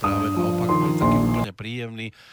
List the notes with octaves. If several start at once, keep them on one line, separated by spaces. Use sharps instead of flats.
G2 D#6
F3
D#3 C6
A#1 C6